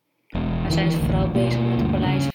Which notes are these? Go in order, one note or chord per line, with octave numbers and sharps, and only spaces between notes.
E1
D#3 E3
A1 D2
B2 A#3
D2 G2
C#3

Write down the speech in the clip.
Maar zijn ze vooral bezig met de paleizen